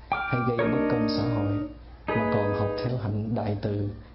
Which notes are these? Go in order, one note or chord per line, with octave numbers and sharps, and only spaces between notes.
G5 D6 F6
D4 D#4 A#4 C#5
D#4 G#4 B4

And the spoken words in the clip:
hay gây bất công xã hội mà còn học theo hạnh đại từ